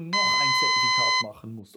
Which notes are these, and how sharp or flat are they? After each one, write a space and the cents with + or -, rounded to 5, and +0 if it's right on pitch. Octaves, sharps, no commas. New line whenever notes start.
C6 -45